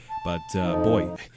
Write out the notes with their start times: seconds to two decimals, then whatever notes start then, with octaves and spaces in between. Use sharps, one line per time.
0.10 A5
0.62 F2 F3 D#4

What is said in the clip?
But uh, boy,